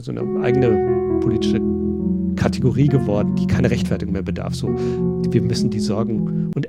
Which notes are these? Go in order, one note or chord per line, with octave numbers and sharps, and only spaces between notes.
G#3 F#4
F#4
E2
F#4
B2
F4
E2 E4
G#3
E2
F#3
E2
C#3
A#3 F4
F#3
E2
F3
C2
C3
A#3 F#4
F3
C2
G#3
A2
E3